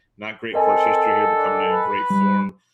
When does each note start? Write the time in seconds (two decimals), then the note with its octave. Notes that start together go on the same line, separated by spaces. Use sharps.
0.54 C4 A4 A#4 D#5 G#5
1.33 D3
1.72 B4
2.10 G3